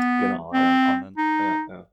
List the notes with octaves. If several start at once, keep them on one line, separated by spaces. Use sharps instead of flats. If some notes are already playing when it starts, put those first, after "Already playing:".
Already playing: B3
C4
D#4